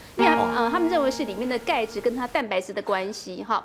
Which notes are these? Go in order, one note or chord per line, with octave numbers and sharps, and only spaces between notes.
A#3 G#5 A#5 D#7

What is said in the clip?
因为呃他们认为是里面的钙质跟它蛋白质的关系哈。